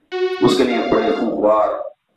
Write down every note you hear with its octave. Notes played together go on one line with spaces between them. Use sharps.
F#4
F5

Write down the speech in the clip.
اس کے لیے بڑے خونخوار